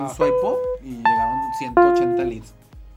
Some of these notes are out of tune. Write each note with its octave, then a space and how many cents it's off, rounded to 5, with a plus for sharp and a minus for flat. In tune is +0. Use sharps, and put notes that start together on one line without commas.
B4 +25
A5 +10
F4 +5